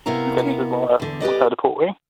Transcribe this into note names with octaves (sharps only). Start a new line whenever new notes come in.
C3 B3 E4 A#4 F5 A#5
E2 D3
G4 B4 D5 D#5